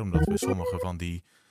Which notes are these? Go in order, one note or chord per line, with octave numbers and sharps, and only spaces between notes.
D#2 D#3 E3 A#4 F#5
G#3 G4
C4 F#4 A#4 D6
B4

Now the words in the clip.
Omdat we sommige van die,